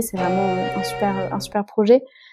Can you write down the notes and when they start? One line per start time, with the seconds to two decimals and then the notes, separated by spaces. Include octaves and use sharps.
0.17 C3 F#3 G3 A#4 F#5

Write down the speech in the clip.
C'est vraiment un super un super projet.